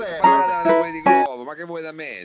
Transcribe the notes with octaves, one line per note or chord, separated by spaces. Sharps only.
C#4 G#4 A#5
E4 B4
C#4 F#4 G#5